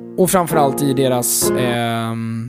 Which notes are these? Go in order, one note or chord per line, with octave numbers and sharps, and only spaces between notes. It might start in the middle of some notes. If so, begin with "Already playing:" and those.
Already playing: A#2 F3 A#3
A#2 F3 A#3 F4 G#4
A#1 A#2 G#3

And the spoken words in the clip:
och framförallt i deras eh,